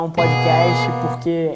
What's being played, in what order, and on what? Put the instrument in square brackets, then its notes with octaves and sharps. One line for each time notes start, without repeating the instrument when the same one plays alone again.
[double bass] B2 [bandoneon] A#3 B3 [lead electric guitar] G#4